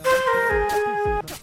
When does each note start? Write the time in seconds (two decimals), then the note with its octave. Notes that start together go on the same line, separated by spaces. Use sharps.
0.05 C5
0.27 A#4
0.50 G#4
0.73 G#4